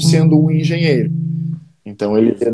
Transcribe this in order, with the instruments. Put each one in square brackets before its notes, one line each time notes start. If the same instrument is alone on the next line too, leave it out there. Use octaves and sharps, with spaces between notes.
[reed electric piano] C#3 E3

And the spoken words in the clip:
sendo um engenheiro. Então ele